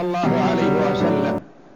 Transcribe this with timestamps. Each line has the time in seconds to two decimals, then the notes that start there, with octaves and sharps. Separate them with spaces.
0.23 B2 F#3 G3
0.43 F#3
0.61 G3
0.81 B3
1.00 A2 F#3 D4